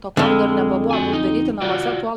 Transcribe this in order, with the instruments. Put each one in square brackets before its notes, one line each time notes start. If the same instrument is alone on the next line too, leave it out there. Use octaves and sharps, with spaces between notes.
[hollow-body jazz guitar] F2 D3 [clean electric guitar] G#3
[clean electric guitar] F#4 G#5
D#4
F4 F#4 D5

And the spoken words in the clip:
to COVID ir nebebuvom uždaryti namuose tuo